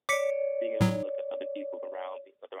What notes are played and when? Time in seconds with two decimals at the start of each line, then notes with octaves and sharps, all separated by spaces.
0.09 C#5 D5 D6 B6 C#7
0.81 A2 F#3